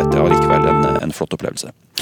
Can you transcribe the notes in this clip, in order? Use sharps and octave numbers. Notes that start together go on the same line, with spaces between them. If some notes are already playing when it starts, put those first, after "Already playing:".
Already playing: D2 D3 A3 G4 A4
F4
A4
A4
A4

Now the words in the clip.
dette allikevel en, en flott opplevelse.